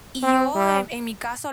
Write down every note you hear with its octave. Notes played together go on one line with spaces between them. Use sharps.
C4
G3